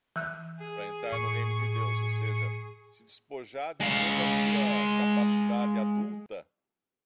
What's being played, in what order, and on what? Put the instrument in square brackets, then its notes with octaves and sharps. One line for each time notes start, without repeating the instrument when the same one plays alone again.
[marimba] E3 E6 F#6
[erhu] G#4
[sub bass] A2 [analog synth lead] C#6
[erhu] G#4
[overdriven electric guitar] G#3 F5